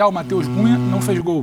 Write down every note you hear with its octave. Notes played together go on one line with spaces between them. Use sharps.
B2